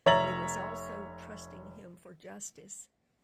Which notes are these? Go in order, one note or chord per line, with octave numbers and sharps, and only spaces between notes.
F1 C#5 E5 A#5 A6 F#7